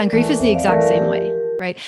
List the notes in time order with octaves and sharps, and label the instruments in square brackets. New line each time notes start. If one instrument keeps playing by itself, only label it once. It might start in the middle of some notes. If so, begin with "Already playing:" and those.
Already playing: [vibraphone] A#4 D5
[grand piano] E3 A3
[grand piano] F2 [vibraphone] C5 E5
[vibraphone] D5 F5
[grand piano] E3 A3 [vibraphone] A#4 D5
[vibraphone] A#4 D5
[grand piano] F3 [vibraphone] G4 A#4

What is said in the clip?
And grief is the exact same way. Right.